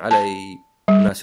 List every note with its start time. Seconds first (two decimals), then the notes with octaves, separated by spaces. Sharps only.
0.11 A5
0.88 G3